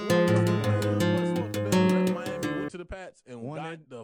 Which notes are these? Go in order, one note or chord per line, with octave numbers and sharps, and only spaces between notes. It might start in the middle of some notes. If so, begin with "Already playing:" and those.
Already playing: G#3
F3
A2
G#3
G#2
G#2
F3
G#2
G#2
G#2
F#3
D2
D2
D2
D3